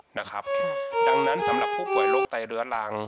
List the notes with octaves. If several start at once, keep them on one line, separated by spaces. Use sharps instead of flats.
C#5
A#4
G#4
G4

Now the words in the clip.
นะครับค่ะดังนั้นสำหรับผู้ป่วยโรคไตเรื้อรัง